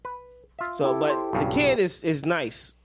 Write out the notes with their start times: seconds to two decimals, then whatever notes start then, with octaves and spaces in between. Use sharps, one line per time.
0.05 B4
0.59 F4 E5
0.83 E4 G4 A4
1.09 C5
1.33 B1 G2 C#3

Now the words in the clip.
So, but the kid is is nice.